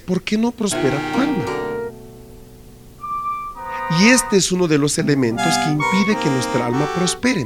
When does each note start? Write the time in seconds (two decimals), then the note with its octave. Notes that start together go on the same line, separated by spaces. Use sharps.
0.72 D#3 F4 G4 G#4 C5 E5 F#5 G#5
1.13 A#3 C4 D#4 E4
1.47 D3 F#4 A#4
3.01 D6
3.56 B3 C5 A#5 D6 D#6
5.38 B3 F5 G#5
5.80 A#4 B4 C#6
6.12 A#3 C4 D#4
6.72 F#4 G4 A4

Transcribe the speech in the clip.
¿por qué no prospera tu alma? Y este es uno de los elementos que impide que nuestra alma prospere.